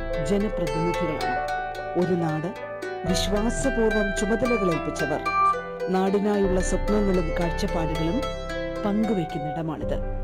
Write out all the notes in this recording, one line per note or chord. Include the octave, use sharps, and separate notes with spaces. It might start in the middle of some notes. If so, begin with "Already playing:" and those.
Already playing: E4
A3
A3
A4
A3
F#4
F#4
F#4
F#4
D4
B3
F#4
B3
G4
G4
G5
G4
D5
E4
G4
D5
B4
B4
D4
D4
D4
E5
A4
D4
A4
E5
E5
E4
C5
F#5
F#5